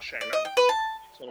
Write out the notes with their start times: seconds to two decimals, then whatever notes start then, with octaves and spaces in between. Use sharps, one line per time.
0.21 D5
0.33 D#5
0.45 G5
0.57 B4
0.69 A5